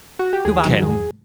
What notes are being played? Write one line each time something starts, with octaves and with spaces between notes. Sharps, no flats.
F#4
G4
D#2 G#4
D#3 F#3
E2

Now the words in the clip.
Du var nu.